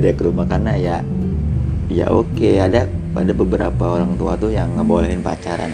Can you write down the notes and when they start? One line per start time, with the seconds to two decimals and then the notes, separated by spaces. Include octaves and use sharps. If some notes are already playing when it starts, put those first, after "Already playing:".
Already playing: C#3
0.10 E1
0.30 F#3
0.50 D2
0.70 C#3
0.91 E1
1.11 F#3
1.32 D2
1.52 B2
1.71 F#1
1.92 F#1
2.12 E2
2.32 B2
2.52 F#1
2.73 F#1
2.94 E2
3.14 F#3
3.34 B1
3.53 B1
3.74 B2
3.94 F#3
4.15 B1
4.34 B1
4.55 B2
4.76 A3
4.96 C#2